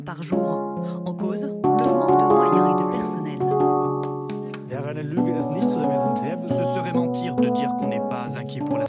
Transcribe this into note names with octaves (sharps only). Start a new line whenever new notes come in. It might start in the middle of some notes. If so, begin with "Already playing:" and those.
Already playing: D3
G#3 C#4 F4
F3
G#3
C#3 D4 F#4
C#4 F4
C#3 D4 F#4
F4 G#4
F#3 D4 F#4
A3
C#3 F#4
G#4
D4 F#4
C#3
G#3
B2
B2 B3 D4
C#4
G#3 B3
C#4
A3
B2 C#4
B2 B3
A3 B3
G#3 C#4
C#3
D4
C#4